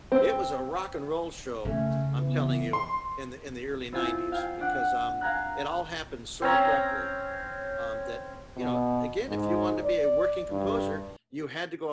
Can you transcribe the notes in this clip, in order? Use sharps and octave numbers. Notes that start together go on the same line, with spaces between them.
C4
C#3 A3 C#4
E3 B3
C6
C4 E4 F4 G#5 G6
F5 G5 G#5
D4 F#5
F5 G#5 A#5 F#6
C4 C#4 A#5
B2
G#2
D5
G2